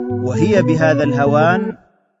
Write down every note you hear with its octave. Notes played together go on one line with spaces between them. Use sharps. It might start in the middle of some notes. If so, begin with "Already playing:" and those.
Already playing: B3 F#4
G#2
A3 A4
B2 B3 B4
B2 C#4 C#5
B2 B3 B4
B2 A3 A4
A3 A4